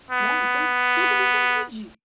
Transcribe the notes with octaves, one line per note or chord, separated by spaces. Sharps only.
B3